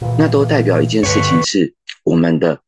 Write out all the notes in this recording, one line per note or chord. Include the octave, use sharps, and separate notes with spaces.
A#2 E3
G2 D3 B4 C#5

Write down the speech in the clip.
那都代表一件事情是我们的，